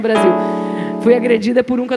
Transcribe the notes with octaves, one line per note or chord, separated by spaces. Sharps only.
F#3 A3 D4 E4 G#4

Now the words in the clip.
Brasil. Fui agredida por um que eu